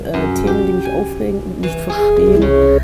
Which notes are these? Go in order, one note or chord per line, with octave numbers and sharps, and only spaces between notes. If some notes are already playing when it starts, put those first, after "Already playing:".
F#2
G4
G#5
E3
G#4
C#3